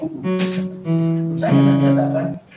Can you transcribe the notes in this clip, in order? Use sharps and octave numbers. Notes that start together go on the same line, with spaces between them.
F#3
E3
C#3